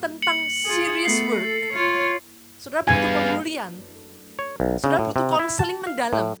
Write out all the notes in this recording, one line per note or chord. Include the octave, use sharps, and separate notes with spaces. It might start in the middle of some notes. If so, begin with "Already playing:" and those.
C#7 F#7
F4 G#4
A3 B3 C7
A4
F4 C#5
G2 B3 G#4 F5 G#5
C#5
B1
C#3
A2
C3
E4
A5
F5
A2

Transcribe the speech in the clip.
tentang serious work, saudara butuh pemulihan, saudara butuh konseling mendalam,